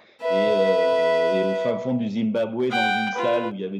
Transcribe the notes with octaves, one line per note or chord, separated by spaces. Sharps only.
B4 E5
F#5 G5
F4 B4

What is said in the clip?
Et, euh, et, au fin fond du Zimbabwe, dans une salle où il y avait